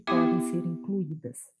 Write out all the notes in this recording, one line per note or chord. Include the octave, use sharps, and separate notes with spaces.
B3 E4 G4 E5 G5 D6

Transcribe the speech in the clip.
podem ser incluídas.